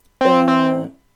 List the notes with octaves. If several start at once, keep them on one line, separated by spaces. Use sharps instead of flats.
C4
C4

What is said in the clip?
eh,